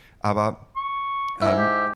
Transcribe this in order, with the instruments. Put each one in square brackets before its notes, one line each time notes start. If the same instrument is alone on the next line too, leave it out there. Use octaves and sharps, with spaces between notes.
[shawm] C#6
[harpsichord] G#2 E4
[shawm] G4